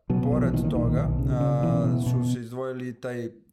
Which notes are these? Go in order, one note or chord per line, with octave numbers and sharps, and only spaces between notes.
B2 F#3
A#1 F#3
E3
A#2 D#3
D#3
B1 D#3
B1
C#3
C#3
B2 E3
B2
B2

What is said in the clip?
pored toga a, su se izdvojili taj